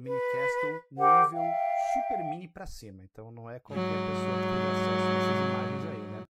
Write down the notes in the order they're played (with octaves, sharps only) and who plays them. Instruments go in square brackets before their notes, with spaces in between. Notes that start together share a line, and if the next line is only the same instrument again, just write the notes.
[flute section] B4
G4 A#4 C5 F#5
E5 F5 G5
[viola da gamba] G#2 F#3